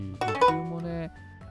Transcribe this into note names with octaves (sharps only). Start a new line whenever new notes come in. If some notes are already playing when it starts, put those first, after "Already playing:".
F#4
A4
C#4
B4
F#4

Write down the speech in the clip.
時給もね、